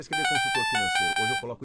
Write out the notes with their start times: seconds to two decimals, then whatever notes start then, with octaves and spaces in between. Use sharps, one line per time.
0.13 G5
0.25 F#5
0.35 G5
0.55 A5
0.75 F#5
0.95 G5
1.16 G5